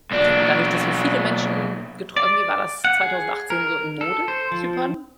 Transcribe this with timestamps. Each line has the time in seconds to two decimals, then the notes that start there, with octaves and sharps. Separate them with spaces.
0.11 B1 D4
2.17 D5
2.85 F#5
3.01 G#4
3.50 A#4
4.01 A4
4.28 C5
4.52 F3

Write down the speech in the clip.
ja, dadurch, dass wir viele Menschen getroffen, irgendwie war das 2018 so in Mode, Zypern.